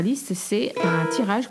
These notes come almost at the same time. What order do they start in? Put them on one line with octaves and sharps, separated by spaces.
B4 E4 A#4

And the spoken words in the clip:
liste, c'est un tirage